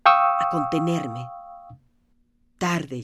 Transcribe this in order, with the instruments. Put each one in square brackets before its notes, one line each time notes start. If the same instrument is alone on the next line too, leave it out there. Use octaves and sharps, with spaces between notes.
[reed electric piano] F5 G5 C#6 D#6 E6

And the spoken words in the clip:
a contenerme. Tarde